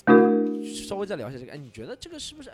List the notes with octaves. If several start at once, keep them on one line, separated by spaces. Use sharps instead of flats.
A3 D4 E4 F#4 A#4